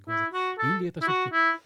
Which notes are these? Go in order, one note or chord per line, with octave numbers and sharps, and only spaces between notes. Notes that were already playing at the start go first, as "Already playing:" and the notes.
E4
F#4
A4
E4
F#4
E4